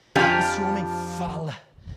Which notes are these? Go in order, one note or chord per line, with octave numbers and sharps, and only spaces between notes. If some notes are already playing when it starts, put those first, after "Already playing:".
F2 F3 D4 F4 G4 G#5